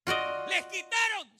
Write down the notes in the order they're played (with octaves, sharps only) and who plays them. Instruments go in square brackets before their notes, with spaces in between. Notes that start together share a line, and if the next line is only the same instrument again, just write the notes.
[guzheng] F4 F#4 D5 D#5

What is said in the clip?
Les quitaron,